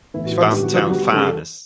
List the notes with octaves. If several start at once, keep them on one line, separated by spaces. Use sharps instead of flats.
A2 E3 B3 E4
F#4
F#4
D3 G3 B3 G4
F#4
F#4
D3 G3 B3 F#4
G4
A4